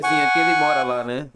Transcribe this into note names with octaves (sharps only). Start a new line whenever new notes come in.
F#5 G#5 C#6